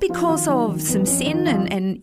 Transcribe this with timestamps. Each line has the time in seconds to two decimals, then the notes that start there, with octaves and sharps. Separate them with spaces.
0.09 F3 F4
0.23 F#4
0.28 D#3 F4
0.48 F#3 D#4
0.68 D#3
0.87 F2 B3
1.07 F2 C#4
1.26 D#3 D#4
1.46 F2 F4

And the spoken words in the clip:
because of some sin? And, and